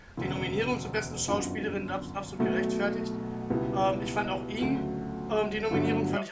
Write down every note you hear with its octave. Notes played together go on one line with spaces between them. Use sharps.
E1 D2 C#3
G1 F#2 D3
B1 B2 F#3 A3
C#2 B2 G3 B3 E4
D2 C#3 F#3 A3
G1 G2 D3 F#3 A3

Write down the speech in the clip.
die Nominierung zur besten Schauspielerin absolut gerechtfertigt. Ähm, ich fand auch ihn ähm, die Nominierung fand ja.